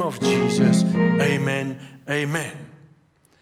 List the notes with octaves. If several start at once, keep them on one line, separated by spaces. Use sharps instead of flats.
C3 F#3 A#3 G#4
C3 F3 G#3
A#2 F3 G#3 A#4